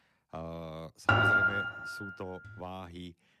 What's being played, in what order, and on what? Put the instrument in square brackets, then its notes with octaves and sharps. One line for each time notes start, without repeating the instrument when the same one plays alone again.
[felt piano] F6